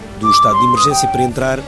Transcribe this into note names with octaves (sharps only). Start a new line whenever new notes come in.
D6
C6
D#6
G5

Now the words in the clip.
do estado de emergência para entrar